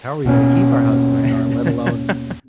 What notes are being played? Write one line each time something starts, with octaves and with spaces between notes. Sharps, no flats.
D#2 B2 G3 C#4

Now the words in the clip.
how are we going to keep our house and our car let alone you